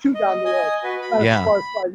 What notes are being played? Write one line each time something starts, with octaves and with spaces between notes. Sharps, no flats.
D#5
D#5 G#5 D#6
F#4 B4
B5